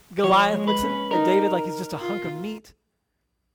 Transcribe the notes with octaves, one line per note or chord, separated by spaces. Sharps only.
F3 C#5
G#3
B4
C#4
D#4 A#4
F4